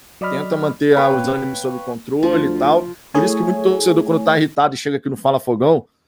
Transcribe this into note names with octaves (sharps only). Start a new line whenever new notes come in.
F#3 D5 D#5 B5 F6
B4 C#5 F5 G5
D2 F3
A3 E4 G#4 C#5 G#5